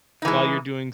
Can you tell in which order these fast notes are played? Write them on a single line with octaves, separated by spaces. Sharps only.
D#4 E3 G#3